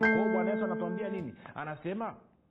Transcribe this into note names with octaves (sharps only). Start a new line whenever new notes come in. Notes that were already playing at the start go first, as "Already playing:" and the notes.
A3 G6 C7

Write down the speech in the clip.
Kwa hiyo bwana yesu anatuambia nini? Anasema